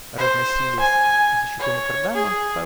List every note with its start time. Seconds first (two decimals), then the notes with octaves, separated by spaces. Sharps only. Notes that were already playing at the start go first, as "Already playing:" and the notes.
0.18 C5
0.79 G#5
1.59 C#5
2.14 G#4